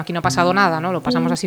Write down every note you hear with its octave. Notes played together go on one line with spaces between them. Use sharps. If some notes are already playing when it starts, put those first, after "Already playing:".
C3
B3